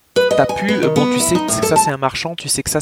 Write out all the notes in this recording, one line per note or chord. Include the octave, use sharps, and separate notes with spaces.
B4
D#5
G#5
B3
D#3
B3
E4
D#4
A2
A4
A5